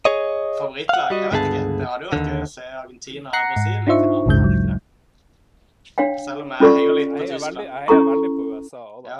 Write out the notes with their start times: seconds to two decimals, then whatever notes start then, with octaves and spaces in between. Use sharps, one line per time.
0.05 G#4 C#5 D#5
0.89 F5 F#5
1.10 G3 F#4 D#5
1.31 C#2 G2 D3 B3 G#4 A5
2.13 D#2 D3
3.33 F#5 A#5 F#6 A#6 C7 C#7
3.56 G#2
3.87 D4 D#4 F4 C5 E5 C#6
4.26 A#1 D#2 G#2 C#3 G#3 G6
4.44 F#3
5.98 D4 C#5 F5 G5
6.60 C#4 F4 A4 D5 C#6
7.88 C#4 E4 A4 A#5 C#6